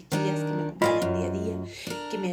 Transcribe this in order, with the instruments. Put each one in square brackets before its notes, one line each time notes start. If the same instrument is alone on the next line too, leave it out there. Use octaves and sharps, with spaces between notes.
[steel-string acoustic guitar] D#3 D4 A#4
[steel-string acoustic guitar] A2 D5 G#5 [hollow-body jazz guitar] F4 D#5 B5
[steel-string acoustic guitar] F#2
D4 A#4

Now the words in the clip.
y guías que me acompañan día a día, que me